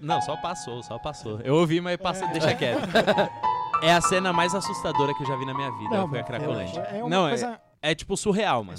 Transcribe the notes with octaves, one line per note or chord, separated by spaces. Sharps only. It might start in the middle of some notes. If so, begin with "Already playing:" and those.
F#5 G#5
G5 A5
G#5 A#5
A5 B5
D6 E6
D6 E6
A5 B5
A#5 C6
A5 B5
A#5 C6
B5 C#6
A5 B5
D#5 F5
D#5
D5 E5
D#5 F5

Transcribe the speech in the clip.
Não, só passou, só passou. Eu ouvi, mas passa, deixa quieto. É a cena mais assustadora que eu já vi na minha vida, Não, foi a foi- Cracolândia. foi- é uma não, coisa- é, é tipo surreal, mano.